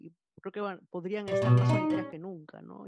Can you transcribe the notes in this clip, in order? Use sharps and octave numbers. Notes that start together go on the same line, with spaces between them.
G3
B2
B2
D#4
C#4